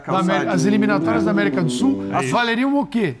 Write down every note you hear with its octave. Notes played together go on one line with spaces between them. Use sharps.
F3
E3
C3
D3
E3
E3
F3
E3
D3
C3
B2
G2